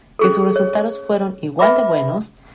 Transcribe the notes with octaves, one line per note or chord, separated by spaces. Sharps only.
C#4 G#4 A4
C#5
B4 E5 B5 D6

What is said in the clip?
que sus resultados fueron igual de buenos